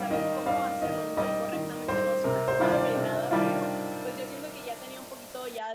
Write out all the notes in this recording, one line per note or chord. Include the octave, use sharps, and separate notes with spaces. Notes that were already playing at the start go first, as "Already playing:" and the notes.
Already playing: D#3 G3 C4 F5
D#3 D#5
G3 C4 F5
D#3 D#5
G3 C4 D#5
D#3
G3 C4 C5
C3 A#4
C5
D#3 G3 D4 F4
D5
C3
D#3 G3 D4 F4